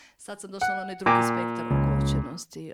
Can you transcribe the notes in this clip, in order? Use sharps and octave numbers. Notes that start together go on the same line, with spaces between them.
F#5
A#2 G5 G#5 A#5 D6
C#2